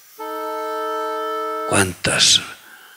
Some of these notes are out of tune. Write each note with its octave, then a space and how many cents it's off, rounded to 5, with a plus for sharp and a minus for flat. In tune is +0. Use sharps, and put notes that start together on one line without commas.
D#4 +10 A4 +0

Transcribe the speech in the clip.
¿Cuántas